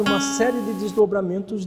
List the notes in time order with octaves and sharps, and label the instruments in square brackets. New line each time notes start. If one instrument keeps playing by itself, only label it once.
[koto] C#4